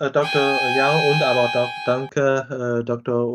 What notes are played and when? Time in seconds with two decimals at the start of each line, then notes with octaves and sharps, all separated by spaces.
0.22 G5 G#5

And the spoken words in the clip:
Äh, Dr. Yang, und aber auch danke äh, Dr.